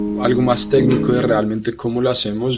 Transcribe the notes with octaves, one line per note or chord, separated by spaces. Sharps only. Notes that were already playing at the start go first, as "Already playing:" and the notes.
Already playing: G#3 D#4
D#3 A3 C#4 G#4 B4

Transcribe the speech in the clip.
algo más técnico de realmente cómo lo hacemos.